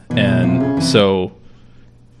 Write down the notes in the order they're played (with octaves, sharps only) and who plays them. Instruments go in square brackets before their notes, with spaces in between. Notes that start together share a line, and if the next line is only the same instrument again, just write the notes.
[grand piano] B2 [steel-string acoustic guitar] E3
[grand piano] B2 [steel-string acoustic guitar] G#3
[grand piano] C3 [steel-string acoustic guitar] F4
[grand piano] C#3 [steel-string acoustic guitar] C#4
[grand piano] C3 [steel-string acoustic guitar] E3